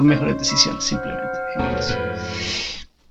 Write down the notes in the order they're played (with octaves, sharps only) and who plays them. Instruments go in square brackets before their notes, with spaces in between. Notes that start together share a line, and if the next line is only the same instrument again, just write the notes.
[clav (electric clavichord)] C#4 D#4 [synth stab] C5
[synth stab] B5 [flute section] C#6 E6
[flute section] C5 F#5 F6
[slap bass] D#2 B2 [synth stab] F#3 B3 F#4 [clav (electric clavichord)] A3
[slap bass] F2 G#2 [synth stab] B4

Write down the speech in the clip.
mejores decisiones, simplemente, dejémoslo así.